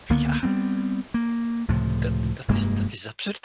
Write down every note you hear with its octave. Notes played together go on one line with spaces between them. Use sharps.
C#2 D3 A#3 B3
G3 A3 B3 C4
A#3
C#2 A2 C3 F3
F1 G2 G#3 A#3